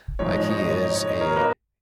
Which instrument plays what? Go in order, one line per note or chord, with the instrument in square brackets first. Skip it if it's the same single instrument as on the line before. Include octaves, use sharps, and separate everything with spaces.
[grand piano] G#2 F3 G#3 C#5
D#5
C#5
D#5
C#5
D#5
C#5
D#5
A#4 C#5
A#3 B4 D#5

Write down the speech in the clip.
Like he is a